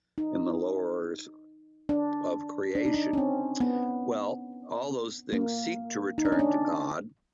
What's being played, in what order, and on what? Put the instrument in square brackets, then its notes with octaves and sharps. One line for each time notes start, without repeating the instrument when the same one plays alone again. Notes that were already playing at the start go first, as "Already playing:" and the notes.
[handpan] D#4
D4
D4
D#4
D4
C#4
C4
B3
A#3
D#4
D4
C#4
D4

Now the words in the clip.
in the lower of creation. Well, all those things seek to return to God